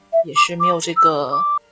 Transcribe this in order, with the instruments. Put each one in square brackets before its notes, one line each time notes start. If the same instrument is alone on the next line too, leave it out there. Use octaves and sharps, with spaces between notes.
[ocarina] E5
D6
D6
E6
D6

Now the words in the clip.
也是没有这个，